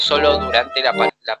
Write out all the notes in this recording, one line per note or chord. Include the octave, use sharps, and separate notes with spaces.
D#2 D#3 G3 E5
D5
E5
D#5
E5
D#3 G3 F5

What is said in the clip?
solo durante la, la